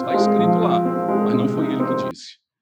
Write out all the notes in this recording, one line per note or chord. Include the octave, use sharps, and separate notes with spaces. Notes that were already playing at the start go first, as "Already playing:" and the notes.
Already playing: C4 F4
G#3
F3
F4
C4
G#3
C3
D#4
C4